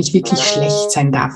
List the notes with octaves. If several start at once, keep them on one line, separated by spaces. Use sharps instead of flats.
A#2
C4
C3
G#3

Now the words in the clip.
ich wirklich schlecht sein darf?